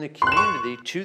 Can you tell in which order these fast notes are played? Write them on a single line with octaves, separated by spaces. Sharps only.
C6 F#6 E7 C#6